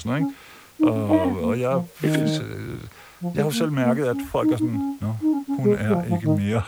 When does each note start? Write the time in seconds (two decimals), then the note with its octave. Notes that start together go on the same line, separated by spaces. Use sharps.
0.18 C#4
0.79 D#4
0.94 C#4
1.09 D#4
1.24 C#4
1.40 A#3
1.70 F3
2.00 D#3
3.21 F3
3.36 G#3
3.51 A#3
3.81 A#3
4.11 C#4
4.41 D#4
4.59 D#4
4.72 C#4
5.21 D#4
5.33 C#4
5.47 C#4
5.63 G#3
5.88 G#3
5.93 F3
6.08 F3
6.23 D#3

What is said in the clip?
sådan noget, ikke? Og, Ja. og jeg, øh, jeg har jo selv mærket, at folk er sådan, nå, hun er ikke mere,